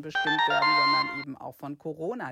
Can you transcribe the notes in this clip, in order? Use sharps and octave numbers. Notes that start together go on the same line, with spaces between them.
G5
A5
A#5
F5
C6